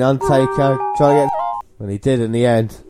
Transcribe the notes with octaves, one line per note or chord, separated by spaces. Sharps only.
G4 A#5
F4
G4
G#5
G#5
F5 A#5
G5
D#5
F5 C6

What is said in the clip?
Undertaker trying to get. And he did in the end.